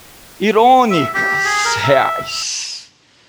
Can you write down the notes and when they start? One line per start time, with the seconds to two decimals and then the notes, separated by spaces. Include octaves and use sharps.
0.91 E5
1.14 G4
1.45 G#4
1.65 A#4
1.83 E5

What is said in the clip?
irônicas, reais